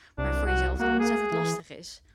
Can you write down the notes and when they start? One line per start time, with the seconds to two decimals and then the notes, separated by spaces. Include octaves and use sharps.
0.18 C2 D4
0.46 F#4
0.79 A#3 F#4
1.00 G#4
1.32 E3